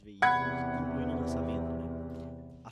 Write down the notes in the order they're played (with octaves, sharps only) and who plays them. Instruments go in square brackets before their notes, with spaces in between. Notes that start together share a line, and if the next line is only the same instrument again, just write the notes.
[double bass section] E2 C3 [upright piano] F#5 B5 G#6